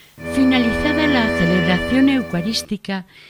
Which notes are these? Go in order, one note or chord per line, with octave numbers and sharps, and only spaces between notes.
E2 D5